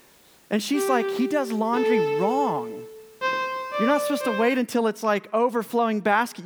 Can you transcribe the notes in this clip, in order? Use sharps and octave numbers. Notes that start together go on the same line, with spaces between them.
G4
A4
C5
D5
C5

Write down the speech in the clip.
And she's like, he does laundry wrong. You're not supposed to wait until it's like overflowing basket.